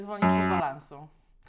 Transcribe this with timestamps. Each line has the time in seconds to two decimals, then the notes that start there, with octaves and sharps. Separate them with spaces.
0.22 F#2